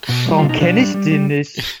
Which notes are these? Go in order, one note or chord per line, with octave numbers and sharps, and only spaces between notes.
B2
G3
B2 F4
D#4
B2 D4
G3
G3
G3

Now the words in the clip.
Warum kenne ich den nicht?